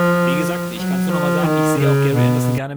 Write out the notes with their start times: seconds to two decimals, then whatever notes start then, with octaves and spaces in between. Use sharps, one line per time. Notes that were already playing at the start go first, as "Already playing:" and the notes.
Already playing: F3
0.76 F#3
1.10 F3
1.44 D#3
1.79 C#3
2.13 B2